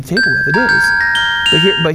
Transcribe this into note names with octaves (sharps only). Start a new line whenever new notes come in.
G6
G#6
A#5 F6 G#6
G6
G#6
A#6
A#5 F6 G7
F7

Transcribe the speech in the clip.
the table with. It is. But, here, but